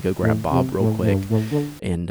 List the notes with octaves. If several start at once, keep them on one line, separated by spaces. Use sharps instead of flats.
A2
C3
A2
A2
G2
A2
D3